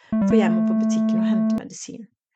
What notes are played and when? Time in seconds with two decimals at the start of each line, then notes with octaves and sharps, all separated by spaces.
0.12 A3
0.21 G3
0.30 A3